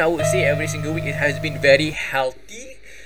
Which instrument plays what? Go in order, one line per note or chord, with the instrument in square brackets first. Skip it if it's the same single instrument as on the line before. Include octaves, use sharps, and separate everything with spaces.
[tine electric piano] G#2 D#3 [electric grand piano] D#5 E5